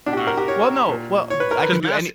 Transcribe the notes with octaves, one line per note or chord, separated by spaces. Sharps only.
B2 D4
G4
F#4
A#4
G4
C#5
A#2
C#5
B4
A#4
B4